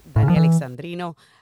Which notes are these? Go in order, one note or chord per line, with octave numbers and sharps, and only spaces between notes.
A2
C#3
F3
E3